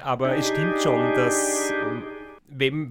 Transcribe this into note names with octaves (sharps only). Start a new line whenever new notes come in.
D4 D#4 G4 G#4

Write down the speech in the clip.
aber es stimmt schon, dass ähm, wenn,